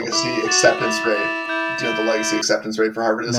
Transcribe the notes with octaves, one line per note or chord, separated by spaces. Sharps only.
E4 D6
F#4 A6 E7
E4 D6
E4 A6 E7
E4 G6
E4 D7 G7
G6